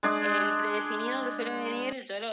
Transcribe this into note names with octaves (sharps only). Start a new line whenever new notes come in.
G#3 D4 G#4